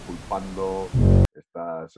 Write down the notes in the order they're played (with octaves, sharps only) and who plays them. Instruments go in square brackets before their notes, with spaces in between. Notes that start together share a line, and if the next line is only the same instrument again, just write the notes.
[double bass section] F#1